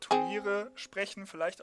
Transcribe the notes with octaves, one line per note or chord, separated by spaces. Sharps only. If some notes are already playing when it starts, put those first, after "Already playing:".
C4 G#4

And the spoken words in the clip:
Turniere sprechen, vielleicht